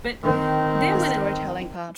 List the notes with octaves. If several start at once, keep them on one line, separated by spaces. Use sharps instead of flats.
D#3 C4